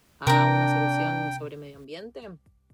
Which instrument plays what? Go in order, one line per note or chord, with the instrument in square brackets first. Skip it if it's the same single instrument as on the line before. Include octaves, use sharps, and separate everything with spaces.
[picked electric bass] C3 [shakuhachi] D4 [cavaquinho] A#4 A#5 [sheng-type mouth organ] G5